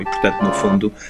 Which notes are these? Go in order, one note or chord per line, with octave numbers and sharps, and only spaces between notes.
G4 A5
D2 C#3 F4 D5